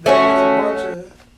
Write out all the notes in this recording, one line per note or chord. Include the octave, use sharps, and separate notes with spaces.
A3 C#4 F#4